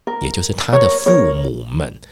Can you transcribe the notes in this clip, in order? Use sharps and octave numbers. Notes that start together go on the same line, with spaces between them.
A#4
A#4 C#5
A#4 C#5